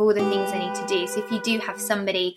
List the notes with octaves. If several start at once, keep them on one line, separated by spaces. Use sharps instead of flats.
G#3 G4 B4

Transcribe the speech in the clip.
all the things I need to do. So if you do have somebody